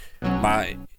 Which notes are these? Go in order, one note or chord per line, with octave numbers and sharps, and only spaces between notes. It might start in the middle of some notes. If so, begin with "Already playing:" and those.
B1 B2 F#3 C#4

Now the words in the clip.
Maar